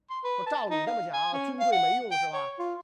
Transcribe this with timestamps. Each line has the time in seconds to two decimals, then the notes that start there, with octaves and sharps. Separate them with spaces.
0.10 C6
0.24 B4
0.46 A5
0.70 D#4
0.87 F5
1.13 G#5
1.33 C#4
1.60 F5
1.72 F#5
2.11 G5
2.33 C#5
2.59 F4